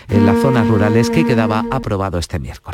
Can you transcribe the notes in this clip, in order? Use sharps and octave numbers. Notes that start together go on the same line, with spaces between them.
A#3
A#3